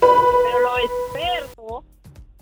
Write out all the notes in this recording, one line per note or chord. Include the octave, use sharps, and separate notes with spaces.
B4